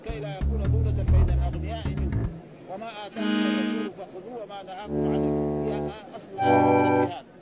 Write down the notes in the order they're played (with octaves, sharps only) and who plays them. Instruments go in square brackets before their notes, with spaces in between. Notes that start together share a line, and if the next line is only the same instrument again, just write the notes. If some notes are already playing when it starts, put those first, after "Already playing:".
[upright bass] D3
C#2
D#1
D#1
C2
D#2
C#2
C#2
A1
E3
[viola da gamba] G#3 A#3 D#4
[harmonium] D2
G2 B2 G5